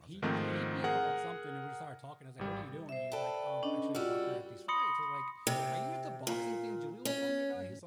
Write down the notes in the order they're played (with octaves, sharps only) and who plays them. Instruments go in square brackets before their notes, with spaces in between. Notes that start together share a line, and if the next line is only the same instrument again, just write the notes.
[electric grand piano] G#2 D#3 F3 A3 C4
G#4 A#4 F#5
G#1 G3
[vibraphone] C5 E5
[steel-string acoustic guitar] A4 B4 [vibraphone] D5 G5
[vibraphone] C#4 D4 D#5
[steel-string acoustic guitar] G3 F#4 [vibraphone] F4 E6
[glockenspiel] B5 C6 D#6 A#6 C#7
[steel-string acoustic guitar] C3
A#2
C#4